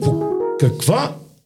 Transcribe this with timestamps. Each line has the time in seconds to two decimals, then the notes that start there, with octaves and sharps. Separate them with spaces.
0.02 G#4
0.12 E4
0.21 G#4
0.31 F#4
0.40 A#4